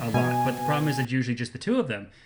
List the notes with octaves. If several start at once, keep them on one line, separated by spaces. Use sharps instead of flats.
B2 G#5
B2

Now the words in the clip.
a lot, but the problem is it's usually just the two of them.